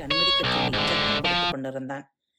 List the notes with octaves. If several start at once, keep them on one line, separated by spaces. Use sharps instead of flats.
C#5
B1
G#2 D3
F3